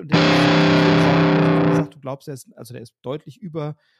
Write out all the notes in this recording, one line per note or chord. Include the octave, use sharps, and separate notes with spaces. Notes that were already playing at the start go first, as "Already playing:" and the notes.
E3 D4 G4 C5 C#5